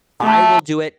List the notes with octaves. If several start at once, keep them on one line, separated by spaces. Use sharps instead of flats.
A3